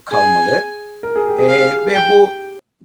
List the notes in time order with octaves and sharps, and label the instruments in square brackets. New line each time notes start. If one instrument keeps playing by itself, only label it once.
[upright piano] G#4 [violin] G#5
[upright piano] A#4
G#4
G4
G#4
[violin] F5
[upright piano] G4 [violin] G5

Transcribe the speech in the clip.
kalmalı? E, ve bu